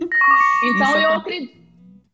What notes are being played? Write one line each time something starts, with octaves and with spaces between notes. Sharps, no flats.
A#6
C#6
D6
C#7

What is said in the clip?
Então isso eu acredito